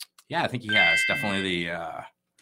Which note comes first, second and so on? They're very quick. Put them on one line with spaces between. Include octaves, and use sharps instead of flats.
G6 G7 C7 E7 B6